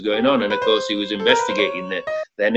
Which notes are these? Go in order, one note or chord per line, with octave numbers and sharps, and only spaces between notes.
G4
C#5
C5
B4
C5
A4
A#4
B4
C5
C#5
D#5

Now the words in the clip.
going on. And of course, he was investigating it then.